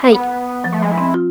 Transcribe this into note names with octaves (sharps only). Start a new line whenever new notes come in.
B3
A3
G#3
E4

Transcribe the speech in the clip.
はい